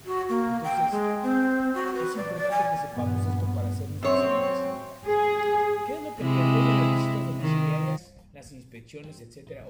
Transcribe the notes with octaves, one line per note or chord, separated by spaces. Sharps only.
F#4
A#3
G5
G#3
C4
F#4
B4
D5
D5
G#5
A#1 G2 B3
F#2 C4 C#5
G#4
C3 G#3 E4
D#3